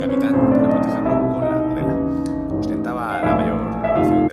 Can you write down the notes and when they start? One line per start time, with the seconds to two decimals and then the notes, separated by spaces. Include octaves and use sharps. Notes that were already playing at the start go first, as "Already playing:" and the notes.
Already playing: G#1 F#2 C#3 E3 B3 C4 C5
0.09 C#4 C#5
0.33 B1 A2 E3 C4 C5
0.51 D4 D5
0.69 D#4 D#5
0.87 D#4 D#5
1.05 C2 B2 E4 E5
1.42 D#4 D#5
1.78 D#2 C#3 E3
2.50 A1 G#2 E3
3.11 F5
3.23 A#1 A2 E3 E4 E5
3.84 E5
3.95 F1 D#2 D#3 F4 F5